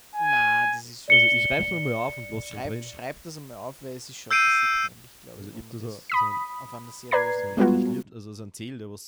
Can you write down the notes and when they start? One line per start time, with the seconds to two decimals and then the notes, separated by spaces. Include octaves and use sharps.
0.14 G#5
1.08 D5 C#7 G7
4.31 E6 G6 C7 D7 D#7
6.10 B5 D#6 B6
7.11 B4 D5 A#5 G#6 C7
7.57 G3 G#3 B3 F4 F#4